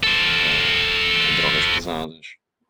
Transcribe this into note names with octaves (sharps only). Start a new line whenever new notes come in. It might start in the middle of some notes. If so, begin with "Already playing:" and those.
A4 C5